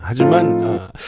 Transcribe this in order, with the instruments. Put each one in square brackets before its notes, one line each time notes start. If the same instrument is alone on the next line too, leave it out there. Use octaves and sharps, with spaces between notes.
[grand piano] A2 F3 C4 D#4 A4 [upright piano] F4